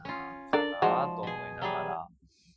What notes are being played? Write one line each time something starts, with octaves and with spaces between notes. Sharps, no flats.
C#4 F4
D4 A4 A#4 D5
F3 G#3 D#4 F#4
B2 G#4
F#3 G3 G#4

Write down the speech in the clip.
んかなと思いながら、